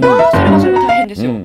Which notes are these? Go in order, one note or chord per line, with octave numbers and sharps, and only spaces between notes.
B4
E5
F#1
G2
F#4
A#5
F5